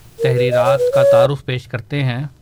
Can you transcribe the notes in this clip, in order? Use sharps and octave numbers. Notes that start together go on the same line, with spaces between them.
A#4
B4
D#5
C#5
B4
C#5